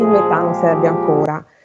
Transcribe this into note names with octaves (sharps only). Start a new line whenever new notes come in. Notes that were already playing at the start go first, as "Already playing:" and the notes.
Already playing: A#2 F3 G#3 G#4
G4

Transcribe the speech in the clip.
il metano serve ancora.